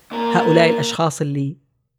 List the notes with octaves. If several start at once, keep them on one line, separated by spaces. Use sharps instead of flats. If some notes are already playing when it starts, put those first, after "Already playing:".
A#2 A#4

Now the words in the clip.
هؤلاء الأشخاص اللي